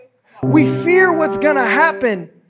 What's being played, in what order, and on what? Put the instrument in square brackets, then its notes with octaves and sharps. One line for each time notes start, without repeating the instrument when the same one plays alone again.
[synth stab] C3 [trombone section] G3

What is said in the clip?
We fear what's gonna happen